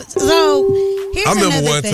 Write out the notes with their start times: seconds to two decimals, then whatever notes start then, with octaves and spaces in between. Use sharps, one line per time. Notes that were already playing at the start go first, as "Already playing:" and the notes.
0.16 G4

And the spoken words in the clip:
So here's I remember another one thing.